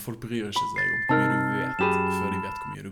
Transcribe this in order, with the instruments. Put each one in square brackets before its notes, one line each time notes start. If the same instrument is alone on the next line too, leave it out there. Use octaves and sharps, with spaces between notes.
[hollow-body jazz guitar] B5
[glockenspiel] A6 C7
[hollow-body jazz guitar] C3 D#4 A#4 [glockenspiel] A5 E6 F6
[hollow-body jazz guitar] F#2 G4 G#4 [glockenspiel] B5 E7